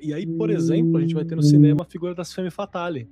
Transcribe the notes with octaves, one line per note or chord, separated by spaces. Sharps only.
E3
D3